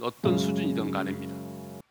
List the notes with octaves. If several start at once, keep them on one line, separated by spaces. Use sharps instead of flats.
F#2 C#3 G#3